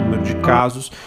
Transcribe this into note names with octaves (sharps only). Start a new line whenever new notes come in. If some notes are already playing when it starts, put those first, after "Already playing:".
Already playing: F2 E3 G3
F3 D6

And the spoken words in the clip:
número de casos,